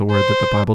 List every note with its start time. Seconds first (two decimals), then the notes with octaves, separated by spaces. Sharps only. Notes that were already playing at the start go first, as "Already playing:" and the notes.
0.11 C5